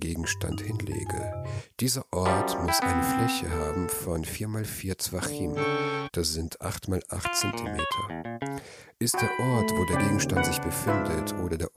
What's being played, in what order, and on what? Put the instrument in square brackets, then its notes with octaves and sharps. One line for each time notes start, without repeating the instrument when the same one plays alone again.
[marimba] G2
D#4
G2
F2
G#5
D#5
C3
G#2
[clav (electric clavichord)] F#2 F3 G3
[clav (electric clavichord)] E4 [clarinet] G5
[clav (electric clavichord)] B3 [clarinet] C4
[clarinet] A4
[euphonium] D3
[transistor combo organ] C#3 [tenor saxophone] A4 [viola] G5 C#6
[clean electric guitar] F4
F4
A#2
G#2
C#5
C6
E2
A#2
C#3
[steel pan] F#4 G5 [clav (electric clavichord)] F#5 [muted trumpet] B5
[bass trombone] A3
[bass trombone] D#2 [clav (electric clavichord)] C#3 C4 [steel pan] D5 G5
[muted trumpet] D4 [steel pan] B4 F#5
[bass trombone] G#2 [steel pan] F4 B4 E5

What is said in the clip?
Gegenstand hinlege. Dieser Ort muss eine Fläche haben von 4 mal 4 Zwachim, das sind 8 mal 8 Zentimeter. Ist der Ort, wo der Gegenstand sich befindet, oder der